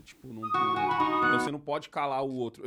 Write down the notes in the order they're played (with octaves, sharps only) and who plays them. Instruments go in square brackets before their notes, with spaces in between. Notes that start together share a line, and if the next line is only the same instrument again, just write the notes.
[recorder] D#6
[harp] F#4 [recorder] C#6
[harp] F#4 [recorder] G#5
[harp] F#4 [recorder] B5
[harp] D#4 [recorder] C#6
[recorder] D#6
[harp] B3 [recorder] F#6